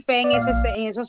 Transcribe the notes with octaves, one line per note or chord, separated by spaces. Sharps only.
D5
A#2 F5
A#1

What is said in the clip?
fe en, esos